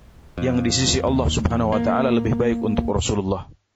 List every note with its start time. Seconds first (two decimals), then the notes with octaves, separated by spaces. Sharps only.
0.38 F2
1.07 D#2
1.50 E2
1.72 A#3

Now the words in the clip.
yang di sisi Allah Subhanahu wa taala lebih baik untuk Rasulullah